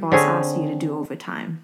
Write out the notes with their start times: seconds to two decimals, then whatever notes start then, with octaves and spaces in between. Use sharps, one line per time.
0.12 D3 C4 C#4 G#4